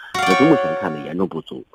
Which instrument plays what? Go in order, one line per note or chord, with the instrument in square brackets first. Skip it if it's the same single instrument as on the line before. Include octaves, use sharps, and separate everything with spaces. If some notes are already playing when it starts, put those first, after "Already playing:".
[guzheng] F#4
F5
D5
G5
C#5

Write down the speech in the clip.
那从目前看呢，严重不足。